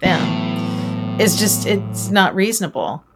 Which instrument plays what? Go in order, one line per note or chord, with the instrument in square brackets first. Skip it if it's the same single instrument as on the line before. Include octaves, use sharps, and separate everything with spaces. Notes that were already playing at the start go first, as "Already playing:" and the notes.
[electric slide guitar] A2 [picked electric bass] E3 F#3 [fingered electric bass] B3